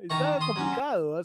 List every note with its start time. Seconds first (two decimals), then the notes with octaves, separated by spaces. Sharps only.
0.10 D#3 A#5 C#6
0.41 C6 D#6
0.56 F#3 C#4